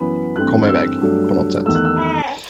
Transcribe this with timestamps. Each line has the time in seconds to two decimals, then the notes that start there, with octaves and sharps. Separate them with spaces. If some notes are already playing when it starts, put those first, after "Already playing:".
Already playing: F#2 E3 B3 B5
0.36 G2 E3 A3 C4 F#6
0.68 E6
1.01 G2 F#3 A3
1.66 E2 D#3 A3 E6
1.75 F#6
1.85 E6